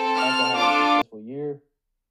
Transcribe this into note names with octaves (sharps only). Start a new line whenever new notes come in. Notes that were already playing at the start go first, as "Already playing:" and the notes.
Already playing: C4 A4
F6
D4 F4 A4 D6